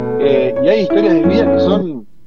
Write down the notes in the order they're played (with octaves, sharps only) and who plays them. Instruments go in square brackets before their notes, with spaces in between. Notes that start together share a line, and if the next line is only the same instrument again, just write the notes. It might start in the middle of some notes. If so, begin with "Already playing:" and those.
Already playing: [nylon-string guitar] B2 A3 F#4 A4
[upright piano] C#5
C#5
E4
[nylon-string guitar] F#2 F#3 B3 A4 C#5 [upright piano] C#4
[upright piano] C#4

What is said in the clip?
y hay historias de vida que son